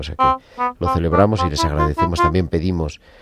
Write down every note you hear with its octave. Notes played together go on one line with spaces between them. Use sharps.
C4
B3
C4
D4
C4
E4
F4
E4
F4